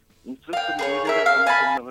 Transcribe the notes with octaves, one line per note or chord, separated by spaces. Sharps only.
F5 G5
G#4 B4 C#5
G#4 A#4 E5
F5
G#5 A5 B5